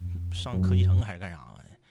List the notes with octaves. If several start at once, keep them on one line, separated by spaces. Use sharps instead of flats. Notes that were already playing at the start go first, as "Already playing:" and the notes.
Already playing: F2
F#2